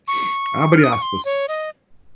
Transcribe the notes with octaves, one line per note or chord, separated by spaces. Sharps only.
C#6
F6
D#6
C#6
C6
C#5
D#5